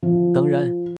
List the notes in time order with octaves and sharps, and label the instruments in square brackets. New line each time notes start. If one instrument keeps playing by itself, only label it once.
[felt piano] F3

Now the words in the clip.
当然。